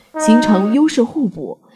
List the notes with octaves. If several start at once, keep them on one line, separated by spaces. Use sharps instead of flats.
G#3 C#4 D#4 F#4 C#5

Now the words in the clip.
形成优势互补，